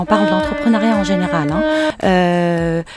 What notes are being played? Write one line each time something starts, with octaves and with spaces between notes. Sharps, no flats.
D#4
D4
D#4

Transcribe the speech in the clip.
on parle d'entrepreneuriat en général, hein. euh,